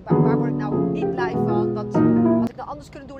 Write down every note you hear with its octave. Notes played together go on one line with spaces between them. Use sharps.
D3 F#3 B3 G#4
A4
C#3 F3 A3 G#4
G4
F#4
B2 G#3 B3 F#4
F4
A#2 F#3 A#3 D#4
F4
E4